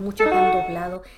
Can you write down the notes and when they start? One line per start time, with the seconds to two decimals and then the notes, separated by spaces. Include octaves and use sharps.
0.19 A4
0.25 D#4
0.31 F#4